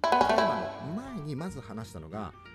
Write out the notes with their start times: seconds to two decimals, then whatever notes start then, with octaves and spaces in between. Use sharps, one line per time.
0.04 E4
0.12 B3
0.21 C#4
0.29 A3
0.38 E4